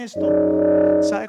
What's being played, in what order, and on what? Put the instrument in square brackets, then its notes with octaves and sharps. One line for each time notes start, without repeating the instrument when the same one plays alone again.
[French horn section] F#2 D#4 G#4 C#5 D5